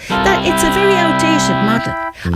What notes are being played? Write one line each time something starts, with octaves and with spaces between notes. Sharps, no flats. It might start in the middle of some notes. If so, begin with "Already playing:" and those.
C3 G3 F4 A4 A#4
E4 G5 B5